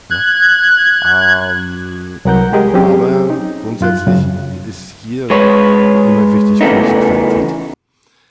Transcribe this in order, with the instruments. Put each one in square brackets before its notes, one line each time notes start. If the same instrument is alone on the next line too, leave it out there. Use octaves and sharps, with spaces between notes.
[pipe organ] F#6 G#6
[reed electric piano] C2 F#3 A#4 F#5 A#5 G6
G#3 G4 G#4 A#4 D#5
F#3 C4 C#4 G4 G#4
D#4
F#2 F4 F#6
F#2 C#3
[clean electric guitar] G#3 B4 C#5
C#3 E3 G#3 A3 B3 D#4